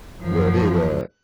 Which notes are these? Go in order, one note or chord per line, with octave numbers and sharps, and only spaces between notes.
F#2 F3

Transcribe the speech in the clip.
有这个。